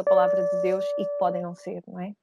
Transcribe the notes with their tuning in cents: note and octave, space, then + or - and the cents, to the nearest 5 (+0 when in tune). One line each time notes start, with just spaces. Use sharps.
D5 -25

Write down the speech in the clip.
a palavra de Deus e que podem não ser, não é?